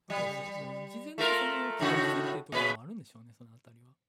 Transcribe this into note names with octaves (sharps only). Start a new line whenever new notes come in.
G3
A3 F4 A#4
A2 C#3 F#4
A#2 C#3 B4